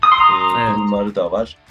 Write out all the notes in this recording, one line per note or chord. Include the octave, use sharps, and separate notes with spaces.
D#6
C6
A#5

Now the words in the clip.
eee, Evet. durumları da var.